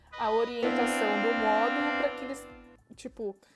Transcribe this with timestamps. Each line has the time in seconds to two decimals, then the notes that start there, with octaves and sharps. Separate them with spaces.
0.12 B4 D#5
0.63 B3 C4 D4 E4 F5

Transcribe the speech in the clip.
a orientação do módulo para que eles, tipo,